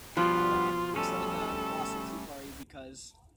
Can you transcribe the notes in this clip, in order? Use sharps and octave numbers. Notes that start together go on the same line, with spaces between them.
B2 F3 G3 F4 B4
G3 A3 C#4 A4